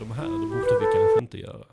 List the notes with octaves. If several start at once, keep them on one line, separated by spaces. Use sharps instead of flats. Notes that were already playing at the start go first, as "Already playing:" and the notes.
E4
G4
B4
A4